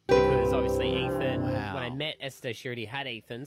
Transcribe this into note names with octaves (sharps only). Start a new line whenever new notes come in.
C2 G2 C4 G4 B4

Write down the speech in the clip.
Because obviously Ethan, Wow. when I met Esther, she already had Ethan.